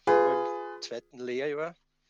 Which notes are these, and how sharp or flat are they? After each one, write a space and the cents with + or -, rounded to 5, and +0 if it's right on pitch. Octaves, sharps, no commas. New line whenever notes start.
F4 +0 G#4 +0 B4 +25